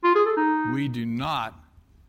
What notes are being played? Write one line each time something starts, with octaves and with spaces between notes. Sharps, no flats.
F4
G#4
A4
D#4